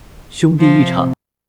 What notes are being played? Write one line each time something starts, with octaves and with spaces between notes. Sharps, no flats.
C3 F3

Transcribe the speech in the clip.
：“兄弟一场，